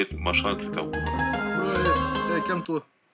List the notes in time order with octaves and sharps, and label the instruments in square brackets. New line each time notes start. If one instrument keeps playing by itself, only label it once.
[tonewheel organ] D#2
C4
G#3
D#3
[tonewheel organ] D#2 [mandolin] G#5
[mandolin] A#5
[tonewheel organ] C4
[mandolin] G#5
[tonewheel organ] G#3 [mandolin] F5
[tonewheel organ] D#3
[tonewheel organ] D#2 [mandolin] C5
[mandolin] C#5
[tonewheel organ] C4 [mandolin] C5
[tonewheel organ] G#3 [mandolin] C5